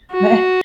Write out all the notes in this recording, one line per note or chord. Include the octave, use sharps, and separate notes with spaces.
F#4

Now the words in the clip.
né?